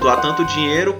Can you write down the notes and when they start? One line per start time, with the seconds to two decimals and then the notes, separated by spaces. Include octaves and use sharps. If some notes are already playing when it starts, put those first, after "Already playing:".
0.01 C5
0.09 A#5
0.18 F#5